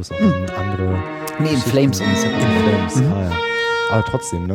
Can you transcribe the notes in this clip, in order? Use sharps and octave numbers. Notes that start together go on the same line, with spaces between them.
C#5
F#4
D#3
C3 A3 A#4 E5 A#6
D#3 A3 D#4 F#4
A#4